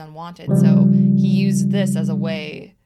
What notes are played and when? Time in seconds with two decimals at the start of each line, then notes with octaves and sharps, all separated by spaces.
0.48 C#3 F3 G3